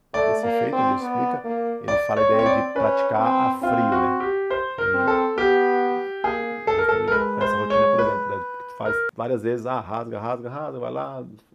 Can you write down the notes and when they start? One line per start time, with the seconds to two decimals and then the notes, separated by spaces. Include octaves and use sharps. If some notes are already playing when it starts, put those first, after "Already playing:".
0.14 A3 D5
0.43 A#3
0.72 C4
1.01 B3
1.45 A#3
1.88 D5
2.17 C#5
2.32 C4
2.39 C#5
2.46 D5
2.76 C#4 B4
3.19 C4
3.62 C4 F4
3.92 F#4
4.20 G4
4.50 C5
4.78 A#4
4.94 C4
5.07 A4
5.37 B3 G4
6.24 A#3 G#4
6.67 A4
6.78 A#4
6.89 A4
7.08 A#4
7.11 G#3 B4
7.41 C5
7.70 C#5
7.99 B4
8.85 A#4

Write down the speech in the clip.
desse efeito, onde ele explica, ele fala a ideia de praticar a frio, né? E justamente essa rotina, por exemplo, né? tu faz várias vezes, ah, rasga, rasga, rasga, vai lá